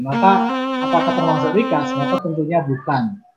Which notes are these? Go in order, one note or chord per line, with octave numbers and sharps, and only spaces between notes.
A#3
C4
C4